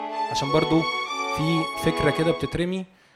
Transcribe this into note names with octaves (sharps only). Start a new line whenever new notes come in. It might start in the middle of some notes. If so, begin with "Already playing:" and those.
Already playing: A3 D4 G#4
A5
B3 F#4 A4 C#6
C#6
C#4 F#4 A4 D6
C#6
B3 E4 G#4 C#6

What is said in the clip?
عشان برضو في فكرة كده بتترمي